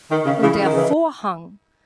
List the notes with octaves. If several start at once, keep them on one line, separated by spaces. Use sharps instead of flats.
D#3
C#3
C#3 E3
D#3
C#3 E3